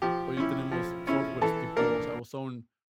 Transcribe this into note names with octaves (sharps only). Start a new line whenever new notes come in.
F3 G4
C#4 E4
F3
C#4 E4
E3 A4
A#3 D4 A#4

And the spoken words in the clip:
hoy tenemos softwares tipo, o sea, Ozone,